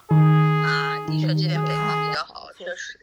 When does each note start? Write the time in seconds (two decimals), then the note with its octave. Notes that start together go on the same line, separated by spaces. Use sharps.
0.11 D#3 G#4
1.08 D#3
1.56 G#4